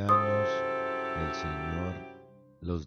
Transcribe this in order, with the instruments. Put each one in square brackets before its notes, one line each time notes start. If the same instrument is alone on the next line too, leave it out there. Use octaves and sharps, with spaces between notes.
[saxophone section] F#2 E4 G4 [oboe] A4 [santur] C5 [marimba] D#6